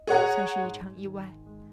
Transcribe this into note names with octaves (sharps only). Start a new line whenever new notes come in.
G#4 C#5 F#5 A#5